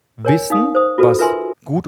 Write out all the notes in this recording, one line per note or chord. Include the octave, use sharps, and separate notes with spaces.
A#4 C#5 G#5
D#4 F5 D#6
C5 D#6
F4 F#4 A4 B4
F4 A#4 B4 E5 G#5 C6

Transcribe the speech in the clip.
Wissen, was gut